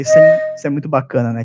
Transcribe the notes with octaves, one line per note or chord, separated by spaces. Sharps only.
D#5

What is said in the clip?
Isso é, isso é muito bacana, né?